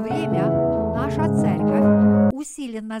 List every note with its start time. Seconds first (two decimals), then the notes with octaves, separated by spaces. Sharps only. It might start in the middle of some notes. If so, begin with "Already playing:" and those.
Already playing: A3
0.10 C#3 F#5
0.32 E3 E5
0.53 E2
0.75 A3
0.96 C#3
1.17 G#2
1.38 D#3
1.59 G#3
1.69 C#5
1.81 G#2 D#5
2.02 G#2
2.13 C#5